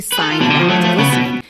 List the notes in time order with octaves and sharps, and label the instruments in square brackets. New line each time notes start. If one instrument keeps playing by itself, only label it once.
[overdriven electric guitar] B4
G#4
A4
F4
[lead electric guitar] B2 [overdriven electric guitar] D4
[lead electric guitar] D3
F3
[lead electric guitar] F#3 [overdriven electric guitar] A3
[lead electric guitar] F3
[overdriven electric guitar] A3
[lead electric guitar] C#3 [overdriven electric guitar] B3
[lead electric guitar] B2